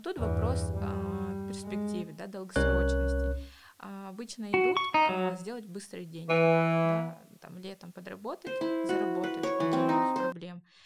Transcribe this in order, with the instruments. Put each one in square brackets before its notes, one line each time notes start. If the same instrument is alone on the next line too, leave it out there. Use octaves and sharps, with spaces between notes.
[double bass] E2 G2
G3
G#3
[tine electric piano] C2 C#4 A#4 C#5 F#6
[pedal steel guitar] F#4
C#6
D#4
F#3
[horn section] E3
[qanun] C5
E4
F#4
B4
C#5
E3
C4
D#4
C5